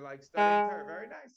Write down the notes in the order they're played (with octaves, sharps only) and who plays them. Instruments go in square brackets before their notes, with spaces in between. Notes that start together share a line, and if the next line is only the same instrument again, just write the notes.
[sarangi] G#3